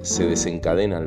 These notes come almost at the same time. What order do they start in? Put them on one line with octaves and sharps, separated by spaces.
A3 E3 F#3 F#4 A#3